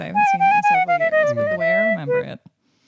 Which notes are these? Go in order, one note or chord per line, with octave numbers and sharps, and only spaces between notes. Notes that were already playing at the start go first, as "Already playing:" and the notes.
G#5
G5
G5
G#5
G#5
F#5
F5
E5
D#5
D5
D5
D#5
E5
B4